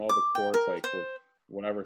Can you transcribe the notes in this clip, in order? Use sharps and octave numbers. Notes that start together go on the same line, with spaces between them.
D6
G5
A#4
C5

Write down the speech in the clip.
all the courts like with whatever